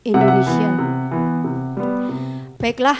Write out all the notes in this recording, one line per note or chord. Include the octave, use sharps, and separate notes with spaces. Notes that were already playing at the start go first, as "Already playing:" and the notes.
C3 F#5
E5
F#5
E3 B3
C3
E3 B3
C3
G3 B3
C3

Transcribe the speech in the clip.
Indonesia. Baiklah